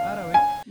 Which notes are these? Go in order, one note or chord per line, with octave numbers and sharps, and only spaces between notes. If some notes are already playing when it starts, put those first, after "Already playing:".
Already playing: F5
G#5